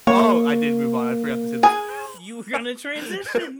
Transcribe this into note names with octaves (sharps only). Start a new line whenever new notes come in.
A#3 C#5
G#4 G#5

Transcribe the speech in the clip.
Oh, I did move on. I forgot to say the title. You were going to transition.